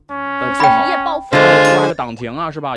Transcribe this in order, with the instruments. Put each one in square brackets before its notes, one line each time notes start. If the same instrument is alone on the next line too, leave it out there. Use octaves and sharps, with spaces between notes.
[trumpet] C#4
[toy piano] G5 B5
[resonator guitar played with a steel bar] D3 G#3 [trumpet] F4 [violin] C5 G#5